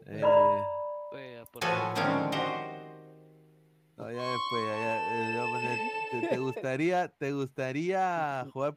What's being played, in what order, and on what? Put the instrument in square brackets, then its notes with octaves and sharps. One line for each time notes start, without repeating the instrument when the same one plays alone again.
[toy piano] D5 A#5 B5
[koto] A2 F3 F#4 A4 B4 G#5
D3 D#3 F3 G#3 C4 C#4
F#4 G4 C5 D#5
[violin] C6 C#6
A4 E7